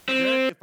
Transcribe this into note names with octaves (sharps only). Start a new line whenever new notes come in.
C4